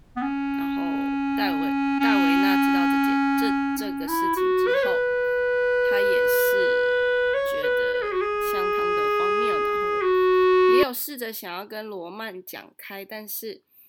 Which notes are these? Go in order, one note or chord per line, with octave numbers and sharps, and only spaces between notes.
B3
C#4
C#4
C#4
E4
F#4
B4
C#5
B4
C#5
B4
B4
G#4
F#4
G#4
F#4